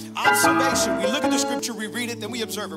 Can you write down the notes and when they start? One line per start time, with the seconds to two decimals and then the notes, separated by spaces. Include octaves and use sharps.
0.24 G#4 B5 F6 G6 B6 F7
0.43 E3 E4 G#5 D6 D#6 D7
0.72 C2
1.03 C5
1.24 C#4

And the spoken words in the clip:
Observation. We look at the scripture, we read it, then we observe it.